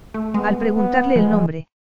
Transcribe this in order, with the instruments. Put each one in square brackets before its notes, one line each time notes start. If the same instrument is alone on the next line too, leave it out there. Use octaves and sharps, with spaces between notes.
[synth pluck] A3
[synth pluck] G#3 [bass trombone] B3
[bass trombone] B3
[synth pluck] F3 [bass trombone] G#3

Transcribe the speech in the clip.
Al preguntarle el nombre,